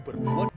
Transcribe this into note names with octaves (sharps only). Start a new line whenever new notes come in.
C3 E3 A3
A5 B5